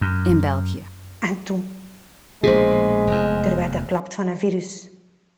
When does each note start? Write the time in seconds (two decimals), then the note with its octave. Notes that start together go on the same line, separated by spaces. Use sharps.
0.01 F#2
2.43 A#1 B2 G#3 G#4 C5
3.07 F1 E2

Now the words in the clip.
in België. En toen, er werd geklapt van een virus.